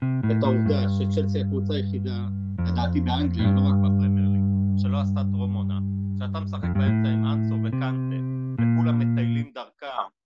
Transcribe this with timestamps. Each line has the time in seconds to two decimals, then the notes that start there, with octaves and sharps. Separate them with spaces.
0.02 C3
0.23 A2
0.45 A2
0.66 G2
2.58 F2
3.39 A2
3.44 G2
6.63 F2
6.75 G2
6.87 A2
7.73 C3
8.58 A#2